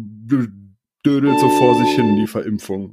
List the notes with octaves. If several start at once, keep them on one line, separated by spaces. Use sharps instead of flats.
D2 A5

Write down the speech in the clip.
dödelt so vor sich hin, die Verimpfung.